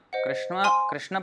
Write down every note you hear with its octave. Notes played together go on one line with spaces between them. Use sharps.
C5 D#5 F#5
G#5 C6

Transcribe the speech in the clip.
कृष्ण कृष्ण